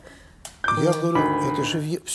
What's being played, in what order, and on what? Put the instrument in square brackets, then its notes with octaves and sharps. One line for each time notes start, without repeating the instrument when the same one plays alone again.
[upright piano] D6 G6
[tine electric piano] D#3
[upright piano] D2 G#2 D#3 [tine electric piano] B5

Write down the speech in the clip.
Я говорю, это же...